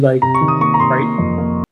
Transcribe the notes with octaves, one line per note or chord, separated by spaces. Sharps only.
C3 A#5
C#6
D#3
D#6
A#3 C#6
A#5
C3 C6
A#3
F2
A#3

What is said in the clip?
like right